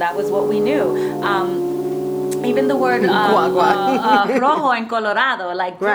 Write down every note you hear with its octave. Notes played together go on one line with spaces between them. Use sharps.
D3 G#3 B3 D4 G#4
F#4
F4
D3 G#3 C#4
F#4
G#4
C#3 F#3 B3 D4 F#4
F#4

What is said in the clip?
That was what we knew. Um, even the word uh, Guagua. uh, uh, rojo en Colorado, like Right.